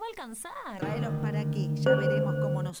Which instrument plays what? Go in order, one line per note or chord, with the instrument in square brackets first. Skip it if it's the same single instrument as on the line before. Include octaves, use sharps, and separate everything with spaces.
[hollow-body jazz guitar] D2 D#3
[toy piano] C5